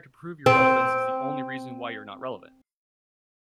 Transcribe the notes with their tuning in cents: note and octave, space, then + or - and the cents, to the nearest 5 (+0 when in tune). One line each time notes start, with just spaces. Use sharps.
C4 -5